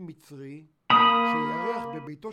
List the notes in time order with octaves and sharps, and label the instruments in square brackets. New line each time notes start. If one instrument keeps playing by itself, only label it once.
[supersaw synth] A#3 [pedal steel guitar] B5 D#6